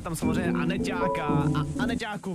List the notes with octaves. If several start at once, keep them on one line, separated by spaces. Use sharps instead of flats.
D#1 G#2 B2 A#3 D7
F3 B3
A#1 C4 A4
A4 C#5 B5
F2 D3 D#3
E2 C#4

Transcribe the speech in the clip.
tam samozřejmě Aneťáka a Aneťáku